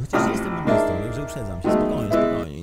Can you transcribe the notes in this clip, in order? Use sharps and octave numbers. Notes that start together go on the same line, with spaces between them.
A1 F2 A2 C3 D#6 F6
D#3 G#3 A#3 D4 E4
D#3 F#3 G#3 A3 B3
E3 G#3 B3 E4